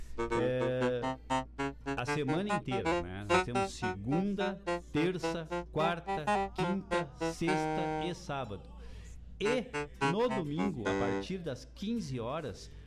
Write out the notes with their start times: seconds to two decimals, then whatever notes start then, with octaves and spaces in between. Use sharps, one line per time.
0.19 A#2
0.31 A#2
0.40 A2
0.61 A#2
0.81 B2
1.03 C3
1.30 C3
1.59 C#3
1.87 C#3
2.07 D3
2.28 D#3
2.50 G#3
2.71 G3
2.85 E3
2.92 F3
3.30 F3
3.34 F#3
3.55 G3
3.83 F#3
4.12 G3
4.40 F#3
4.67 F3
4.96 D3
5.23 E3
5.51 F3
5.79 G3
6.07 G3
6.27 G#3
6.36 G3
6.58 F#3
6.64 F3
6.92 F3
7.21 E3
7.48 D#3
9.45 D3
9.74 D3
10.01 C#3
10.30 C3
10.58 F#2
10.85 G2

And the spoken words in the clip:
é, a semana inteira, né? Nós temos segunda, terça, quarta, quinta, sexta e sábado. E no domingo, a partir das 15 horas,